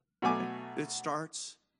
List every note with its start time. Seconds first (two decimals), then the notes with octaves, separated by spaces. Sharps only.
0.22 B2 F#3 A3 G#5 D6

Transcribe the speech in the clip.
Okay? It starts